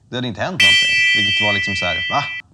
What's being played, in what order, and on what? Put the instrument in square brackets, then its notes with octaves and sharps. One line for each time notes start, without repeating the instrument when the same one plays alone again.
[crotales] B6 D7 E7 G7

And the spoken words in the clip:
Det hade inte hänt någonting. Vilket var liksom så här, va?